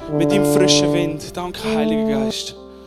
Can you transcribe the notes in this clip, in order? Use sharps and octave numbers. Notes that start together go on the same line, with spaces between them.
D3
A3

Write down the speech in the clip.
mit deinem frischen Wind. Danke, Heiliger Geist,